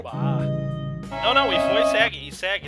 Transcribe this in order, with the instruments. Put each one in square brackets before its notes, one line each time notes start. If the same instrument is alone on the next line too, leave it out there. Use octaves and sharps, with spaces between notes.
[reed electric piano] C#3 E3 G3 [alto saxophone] D#5
[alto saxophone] C#4 [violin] E5 [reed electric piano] A#5
[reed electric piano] C4 [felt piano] D#5